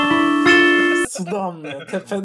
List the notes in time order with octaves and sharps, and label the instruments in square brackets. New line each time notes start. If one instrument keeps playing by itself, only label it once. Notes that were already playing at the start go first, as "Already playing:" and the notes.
Already playing: [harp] D4 [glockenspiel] C#6 E6 A6 E7 G7
[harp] E4
[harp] F4 [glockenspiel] E6 A6 C#7 E7 G7